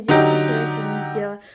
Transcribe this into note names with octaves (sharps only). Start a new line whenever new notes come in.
D3 F#3 D#4 G4